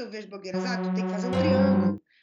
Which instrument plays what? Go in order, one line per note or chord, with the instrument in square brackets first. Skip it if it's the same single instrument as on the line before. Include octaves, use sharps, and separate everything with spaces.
[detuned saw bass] F#3
[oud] G2 F3 C4